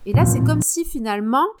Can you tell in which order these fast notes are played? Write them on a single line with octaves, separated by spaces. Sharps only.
A#2 F3 C4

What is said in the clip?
Et là, c'est comme si finalement